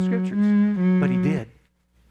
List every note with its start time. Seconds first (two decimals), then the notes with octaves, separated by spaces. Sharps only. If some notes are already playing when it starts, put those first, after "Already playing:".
Already playing: F#3
0.35 G#3
0.80 F#3